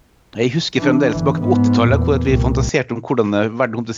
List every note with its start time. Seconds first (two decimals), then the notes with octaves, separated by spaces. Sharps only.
0.77 E3 D4
1.10 G1 E3
1.40 G#2 B3
1.87 E2 A#2
2.25 C2 A#2